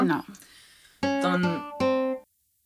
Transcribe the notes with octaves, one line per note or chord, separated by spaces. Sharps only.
C#4
D4
C4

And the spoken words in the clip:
genau. Dann